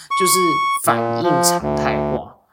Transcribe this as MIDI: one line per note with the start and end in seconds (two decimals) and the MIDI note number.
0.11 0.76 85
0.87 1.21 46
1.23 1.57 53
1.61 2.16 38